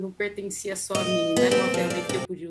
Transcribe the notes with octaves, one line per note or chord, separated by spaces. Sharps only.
D#5
B3
C4
F3
D5
C3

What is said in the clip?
não pertencia só a mim, não era uma ferramenta que eu podia